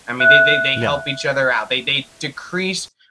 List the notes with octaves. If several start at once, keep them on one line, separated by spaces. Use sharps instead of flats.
E5 F#6